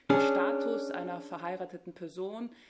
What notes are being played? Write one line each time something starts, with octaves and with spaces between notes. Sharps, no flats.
C#4 D4 G#4